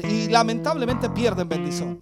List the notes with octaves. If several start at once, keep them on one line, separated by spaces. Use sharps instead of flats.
E3
F1
F3